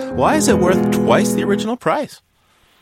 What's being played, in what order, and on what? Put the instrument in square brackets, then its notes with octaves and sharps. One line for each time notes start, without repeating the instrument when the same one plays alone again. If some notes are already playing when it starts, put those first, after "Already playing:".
Already playing: [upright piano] C4
[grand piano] E2
B2 G#3
[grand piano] E2 [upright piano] B3
[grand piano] B2 G#3 [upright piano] F4